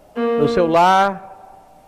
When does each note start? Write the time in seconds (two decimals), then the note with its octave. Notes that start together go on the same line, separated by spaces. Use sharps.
0.16 A#3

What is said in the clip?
no seu lar?